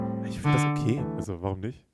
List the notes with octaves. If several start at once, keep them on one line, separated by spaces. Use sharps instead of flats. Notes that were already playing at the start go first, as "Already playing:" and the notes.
Already playing: A2 G3 C4
D3
E3 A3 E4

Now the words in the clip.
Ich finde das okay. Also, warum nicht?